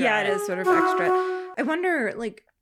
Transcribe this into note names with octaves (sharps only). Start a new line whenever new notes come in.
G#4
F#4
E4
F#4
F#4